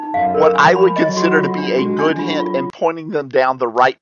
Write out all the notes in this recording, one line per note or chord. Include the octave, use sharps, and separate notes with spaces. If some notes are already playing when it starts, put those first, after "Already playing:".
Already playing: D#4
F#2 F5
A#4
F3 G#5
B5
F#3 D#5
F#4
F4
D4
G#3 F#4
D4
F#3 F4
F4